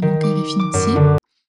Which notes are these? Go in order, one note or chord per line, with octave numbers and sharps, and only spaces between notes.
D#3
D6
D6
F#2
D3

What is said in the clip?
bancaire et financier.